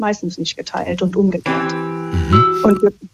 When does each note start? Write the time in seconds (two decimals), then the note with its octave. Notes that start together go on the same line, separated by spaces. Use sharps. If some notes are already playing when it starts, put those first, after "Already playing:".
1.46 E3 C4 G4
2.32 F#4 E6